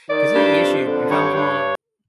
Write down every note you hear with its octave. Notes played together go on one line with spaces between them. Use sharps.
D#3 D5
G2
F2
D3
G2 C#5
G2